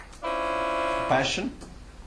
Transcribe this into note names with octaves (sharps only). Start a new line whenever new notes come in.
C#4 D4 E4 F4 C5